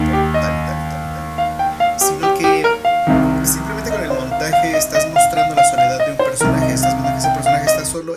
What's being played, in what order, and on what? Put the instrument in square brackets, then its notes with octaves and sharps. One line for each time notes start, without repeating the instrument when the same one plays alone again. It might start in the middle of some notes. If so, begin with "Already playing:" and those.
Already playing: [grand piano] D#2 D#3
G4
D#5
F5
G5
F5
G4
G4
G4
A#4
F5
C2 C3 D#3
D#5
C5
F5
F5
D#5
D#5
F5
F5
F5
F5
D#5
C5
D#3 A#4
C2 C3
D#5
F5
F5
G5
F5
D#5